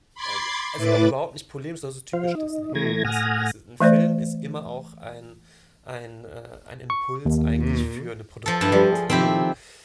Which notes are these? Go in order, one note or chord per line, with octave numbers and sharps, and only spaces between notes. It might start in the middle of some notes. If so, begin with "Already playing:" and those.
B5 C6 D6 G#6 A6 C7
A2 E4 B4 D6 A6
F3 C5 F5
D#4
E3 A3 G#6 A#6
A2 F#5 G#5 D#6 F6 A#6
E3 A3 C5 D5
C#6
D#2
F3 A4
G2 E4 A5
F3 G3 B4
G#4
D#3 F3 C4 E4 G4